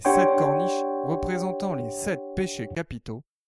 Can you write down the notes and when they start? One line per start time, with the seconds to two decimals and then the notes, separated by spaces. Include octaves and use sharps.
0.05 D4 G4 C#5 F#5 G5 C6